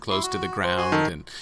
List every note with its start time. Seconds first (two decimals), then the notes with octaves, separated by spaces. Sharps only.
0.11 E4 C6
0.23 F#4
0.64 C5
0.78 F#4 G#5 C6
0.92 D#3 A4